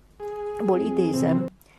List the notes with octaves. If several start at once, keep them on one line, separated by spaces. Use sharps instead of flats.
G#4
F2
C3 E3 C4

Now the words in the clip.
ból idézem